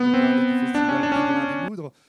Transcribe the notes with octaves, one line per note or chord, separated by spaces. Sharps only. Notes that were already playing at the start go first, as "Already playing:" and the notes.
Already playing: B3
C4
D4
C#4
D4
C#4
D4